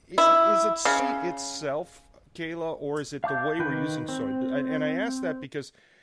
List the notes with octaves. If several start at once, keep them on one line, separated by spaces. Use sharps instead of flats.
E4
C#3
F5 A5 D6 G6
D#3 B4 G5
C4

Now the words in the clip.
is it soy itself, Kaayla, or is it the way we're using soy? And I ask that because